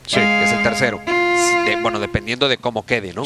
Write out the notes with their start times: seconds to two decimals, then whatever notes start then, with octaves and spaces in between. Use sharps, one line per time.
0.12 G#3 F5
1.07 F4